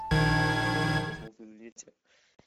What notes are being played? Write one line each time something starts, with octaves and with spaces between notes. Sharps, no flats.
A#1 D#3 G#6